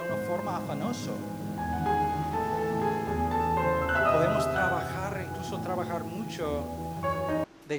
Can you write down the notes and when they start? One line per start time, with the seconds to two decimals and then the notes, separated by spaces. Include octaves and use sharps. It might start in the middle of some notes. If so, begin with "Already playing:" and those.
Already playing: C5 C6
0.09 G#2
0.28 E3
0.47 G#2
0.65 G#2
0.84 G#2
1.03 G#2
1.21 E3
1.40 G#2
1.58 E2 G#5
1.73 D#3 F#5
1.86 G#4 G#5
1.95 D#3
2.14 D#3
2.33 A2 A4 A5
2.51 E3
2.57 A4 A5
2.70 A2
2.82 G#4 G#5
2.88 E3
3.07 E2 G#4 G#5
3.26 E3
3.31 A4 A5
3.44 E3
3.57 C5 C6
3.63 C#3
3.82 E2 E6
3.89 F#6
3.95 E5 E6
3.99 C3
4.05 D#5 D#6
4.18 D#3
4.31 E5 E6
4.36 C3
4.55 F#2 F#5 F#6
4.75 E3
4.93 F#2
5.11 F#2
5.31 E3
5.48 A2
5.67 A2
5.86 E3
6.05 E3
6.23 C#3
6.41 E2
6.60 E3
6.78 E3
6.97 F#2
7.03 C#5 C#6
7.15 E3
7.29 D#4 D#5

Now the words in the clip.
una forma afanoso. Podemos trabajar, incluso trabajar mucho de